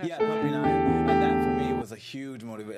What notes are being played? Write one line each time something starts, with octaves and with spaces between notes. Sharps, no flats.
A3 A4
D3
E2 G4
E2
A3 G4